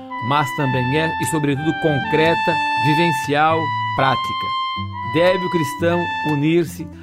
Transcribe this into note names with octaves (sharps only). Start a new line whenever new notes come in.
B5
A5
G5
A5
B5
C6
B5
A5